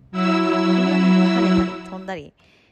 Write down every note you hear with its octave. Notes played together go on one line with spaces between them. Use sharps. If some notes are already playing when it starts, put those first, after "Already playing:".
F#3 E4 E6